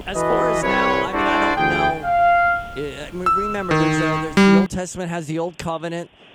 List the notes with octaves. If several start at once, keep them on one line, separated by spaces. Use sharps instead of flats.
E3 F#4 A4 B4 D#5
C2 C3 E4 B4 C#5
D4 E4 F#4 A4 C5 D5
D2 G#4 G5
F5
E6
D#3
G3